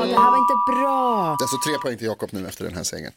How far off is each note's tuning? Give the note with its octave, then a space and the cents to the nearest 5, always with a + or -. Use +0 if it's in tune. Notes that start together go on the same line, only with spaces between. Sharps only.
B5 -15 D6 +0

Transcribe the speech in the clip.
Mhm. Det här var inte bra. Det är alltså tre poäng till Jakob nu efter den här segern.